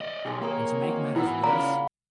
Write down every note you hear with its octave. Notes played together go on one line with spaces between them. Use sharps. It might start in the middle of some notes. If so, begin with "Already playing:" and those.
D5 D#5
B1 G4 G#4 C6
D#3 A#3 G#4 A#4 C#5 G5
F#3 C4
E3 B3 E4 E6
A#2 C#3 C#4 D5 F5 A#5 B5